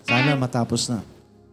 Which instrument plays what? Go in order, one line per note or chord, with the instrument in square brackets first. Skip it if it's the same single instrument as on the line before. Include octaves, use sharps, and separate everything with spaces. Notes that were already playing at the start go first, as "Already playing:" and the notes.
[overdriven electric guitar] C#4
D4
C#4